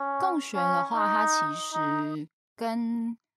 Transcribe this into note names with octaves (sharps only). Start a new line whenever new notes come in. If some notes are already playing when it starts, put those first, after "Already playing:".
Already playing: C#4
C#4
D#4
D#4